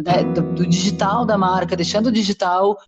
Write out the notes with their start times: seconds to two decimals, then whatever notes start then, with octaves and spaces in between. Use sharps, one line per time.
0.10 F2 E3 F#3 A#3 B3